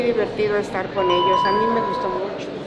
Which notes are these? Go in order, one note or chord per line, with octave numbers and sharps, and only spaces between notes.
B5
C6
B5
C6
G#6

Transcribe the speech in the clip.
divertido estar con ellos, a mí me gustó mucho.